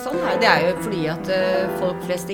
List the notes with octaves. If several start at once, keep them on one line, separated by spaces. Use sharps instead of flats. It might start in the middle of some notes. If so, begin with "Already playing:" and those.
Already playing: B3
F3 C5
A4
B4
F2
B4
F2
E3
B3
G2
A3 B4
F4
E2
G4
F2
F2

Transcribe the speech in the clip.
sånn? Nei, det er jo fordi at uh, folk flest